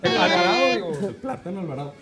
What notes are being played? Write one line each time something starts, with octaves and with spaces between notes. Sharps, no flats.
F#4
D#4
E4
F4
F4